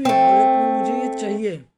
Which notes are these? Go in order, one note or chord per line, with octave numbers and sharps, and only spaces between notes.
A3 C4